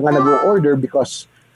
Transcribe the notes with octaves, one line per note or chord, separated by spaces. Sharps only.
F4
G4
A4